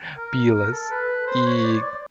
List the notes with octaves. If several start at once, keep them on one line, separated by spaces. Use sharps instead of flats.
A#4
A#4
A4
B4
C5
C#5
D5
D5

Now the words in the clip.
pilas. E